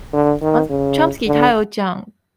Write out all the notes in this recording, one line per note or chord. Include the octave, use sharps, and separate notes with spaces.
D3
D#3
C#3
D3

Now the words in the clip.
杭 Chomsky 他有讲，